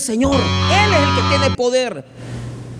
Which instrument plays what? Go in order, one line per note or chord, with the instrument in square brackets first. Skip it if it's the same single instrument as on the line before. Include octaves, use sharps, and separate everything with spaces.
[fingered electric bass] E2
[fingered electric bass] F#2 [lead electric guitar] C#3
[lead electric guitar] D3
C#3
A2